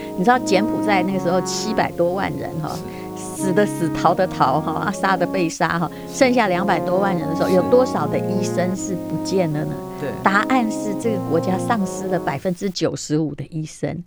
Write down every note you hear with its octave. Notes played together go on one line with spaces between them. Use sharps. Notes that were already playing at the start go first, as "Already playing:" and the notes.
Already playing: F#2 D#3 G#3 D#4
A#2 G#3 C4 D#4
C#2 C#3 F#3
F2 C#3 F3
G#1 G#2 F#3
C#2 C#3 G#3 D#4
F2 D#3 A#3
F#2 F3 G#3 C#4
F2 C#3 F3 G#3
D#2 C#3 F3
G#1 F#2 D#3 F#3 C#4
A#2 F3 G#3
A#1 G#2 F3 C4 D#4
C#2 C3 F#3
C#2 C#3 G#3 C4 D#4
A#2 F3 C4
G#1 G#2 F#3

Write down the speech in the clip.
你知道柬埔寨那个时候七百多万人哈，死的死，逃的逃哈，啊杀的被杀哈，剩下两百多万人的时候，有多少的医生是不见了呢？对，答案是这个国家丧失了百分之九十五的医生。